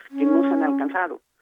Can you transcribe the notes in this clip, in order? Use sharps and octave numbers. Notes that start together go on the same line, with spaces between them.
C#4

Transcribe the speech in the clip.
que no se han alcanzado.